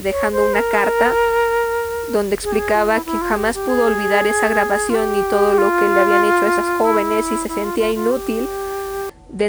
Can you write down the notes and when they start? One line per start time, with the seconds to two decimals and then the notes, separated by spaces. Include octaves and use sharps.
0.11 C#5
0.32 C5
0.54 A#4
2.43 G#4
2.52 G4
2.59 G#4
2.75 F4
2.90 E4
3.06 E4
3.22 F4
3.33 G#4
3.37 G4
3.54 G4
3.69 G#4
4.90 F4
4.95 G4
5.58 F4
6.84 E4
7.48 E4
7.64 F4
7.79 F4
7.95 F4
8.11 G4